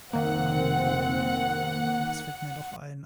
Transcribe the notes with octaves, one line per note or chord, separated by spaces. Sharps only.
F1 D#3 A#3 C4 F#5